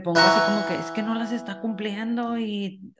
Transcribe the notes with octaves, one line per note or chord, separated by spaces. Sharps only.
E3 B4 E5 F#5 A#5 C#6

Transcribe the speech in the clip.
pongo así como que es que no las está cumpliendo y